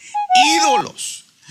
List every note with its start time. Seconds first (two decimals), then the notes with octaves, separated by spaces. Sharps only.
0.14 G#5
0.29 F#5
0.42 A5
0.47 G#5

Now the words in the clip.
ídolos,